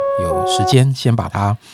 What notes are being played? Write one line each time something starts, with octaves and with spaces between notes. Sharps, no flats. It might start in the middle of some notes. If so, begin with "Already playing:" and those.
Already playing: C#5
F#4